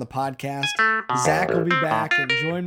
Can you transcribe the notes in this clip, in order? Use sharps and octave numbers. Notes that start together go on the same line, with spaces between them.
G#5
A3
B2
D#2
A1
C4
A2
F4
A#4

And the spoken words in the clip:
the podcast Zach will be back and join